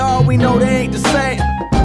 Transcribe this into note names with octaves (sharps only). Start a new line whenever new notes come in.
C#3
A2
B3
G#3